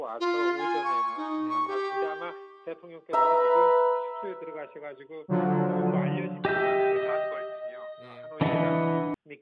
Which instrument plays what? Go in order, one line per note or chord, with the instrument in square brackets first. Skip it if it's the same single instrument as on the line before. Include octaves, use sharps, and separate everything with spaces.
[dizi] F4
G#5
C#6
D#4
C#6
G4
[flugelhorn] B4 [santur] E5 A#5
[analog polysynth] D3 F3 F#3
[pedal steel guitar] G4 D#5 E5 G6
D#5
E3 D4 D#5 E5 F#5